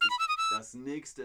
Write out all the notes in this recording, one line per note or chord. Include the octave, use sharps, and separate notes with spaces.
F6
B5
E6
D#6
E6